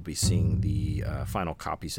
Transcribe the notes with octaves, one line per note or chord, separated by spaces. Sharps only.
A#1 F2 G#2 F#3